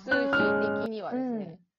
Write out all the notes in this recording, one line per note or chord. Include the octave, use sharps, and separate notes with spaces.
C#4 F#6
F6
G#3